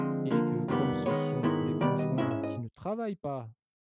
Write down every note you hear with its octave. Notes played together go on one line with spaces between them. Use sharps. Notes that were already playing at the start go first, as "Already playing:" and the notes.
Already playing: D3 F3 G#3 C4 D#5
D3 F3 A#3
F2 C3 D#3 G3 B3
D#3 G#3 B3 C#5
G#2 D#3 G#3 B3 E4
D#3 G3 B3 D5
D#5
G#2 E3 G#3 C#4 E4 E5
E5
D#5